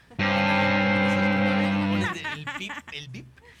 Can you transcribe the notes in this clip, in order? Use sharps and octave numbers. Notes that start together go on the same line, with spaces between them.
G2 C4 C#4 C5